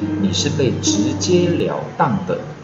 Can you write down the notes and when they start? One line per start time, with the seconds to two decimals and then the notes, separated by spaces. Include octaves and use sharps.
0.01 G2 F3 A#3 D#4
0.87 D#4
0.92 D4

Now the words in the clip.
你是被直截了当的